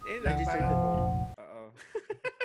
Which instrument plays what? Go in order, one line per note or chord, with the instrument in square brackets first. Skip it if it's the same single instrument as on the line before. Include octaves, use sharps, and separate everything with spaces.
[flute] D#6
[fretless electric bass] C#2 E3 [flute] F#5
[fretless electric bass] G1 C2 [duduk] F3
[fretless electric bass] F1 A#1